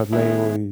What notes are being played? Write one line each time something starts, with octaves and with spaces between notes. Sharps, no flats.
D#3 G#3 B3 E4 E5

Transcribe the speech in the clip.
et me ju ei,